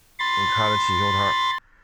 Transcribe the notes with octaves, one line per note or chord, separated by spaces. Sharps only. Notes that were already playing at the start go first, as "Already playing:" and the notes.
B5 C6 A6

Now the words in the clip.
你开了汽修摊儿。